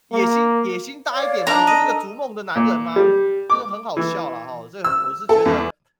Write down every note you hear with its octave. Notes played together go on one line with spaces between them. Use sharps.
A#3
C#5 D5 F5
D4 D#4 A#5
D#5
A4
A#2
G3
D6
E3
E6
A4
E2